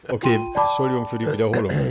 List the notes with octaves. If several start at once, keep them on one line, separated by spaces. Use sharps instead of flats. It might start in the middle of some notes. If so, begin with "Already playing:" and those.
F4 G5 C6 D#7
D5 G5 A5 B5 D6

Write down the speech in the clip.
Okay, Entschuldigung für die Wiederholung.